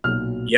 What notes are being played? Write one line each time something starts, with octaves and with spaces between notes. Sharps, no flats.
B1 A#2 F#3 F6